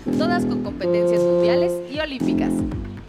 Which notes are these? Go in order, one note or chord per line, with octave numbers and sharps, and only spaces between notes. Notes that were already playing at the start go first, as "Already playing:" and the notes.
E1
F3
F1